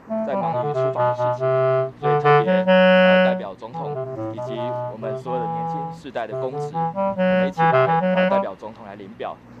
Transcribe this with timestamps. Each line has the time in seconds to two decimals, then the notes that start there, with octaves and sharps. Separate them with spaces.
0.10 A3
0.32 G3
0.42 E3
0.53 B2
0.63 D3
0.74 C3
0.95 B2
1.17 B2
1.38 C3
2.03 D3
2.24 D3
2.45 F#3
2.66 F#3
3.73 E3
3.84 D3
3.95 C3
4.05 C3
4.16 A2
4.37 B2
4.46 C3
4.56 B2
5.02 C3
5.24 E3
6.30 C3
6.51 D3
6.72 E3
6.95 G3
7.16 F#3
7.58 E3
7.72 C3
7.87 E3
8.01 F#3
8.16 F#3
8.30 G3